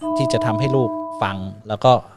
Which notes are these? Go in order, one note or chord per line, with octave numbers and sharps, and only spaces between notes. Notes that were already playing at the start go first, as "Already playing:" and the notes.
D#4 E5 B5